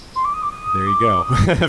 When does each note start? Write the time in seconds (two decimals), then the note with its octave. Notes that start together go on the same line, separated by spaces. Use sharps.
0.15 C6
0.24 D6
0.33 D#6
0.42 D6
0.51 D#6
0.86 D6
1.21 D#6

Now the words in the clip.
There you go. Exactly.